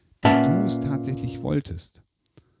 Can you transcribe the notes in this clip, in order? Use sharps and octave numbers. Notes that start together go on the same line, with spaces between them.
A#2 C#4 B4 E5 F#5 A5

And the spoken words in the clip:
wie du es tatsächlich wolltest.